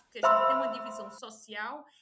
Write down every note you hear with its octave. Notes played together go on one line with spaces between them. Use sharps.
C5 E5 B5 C6 E6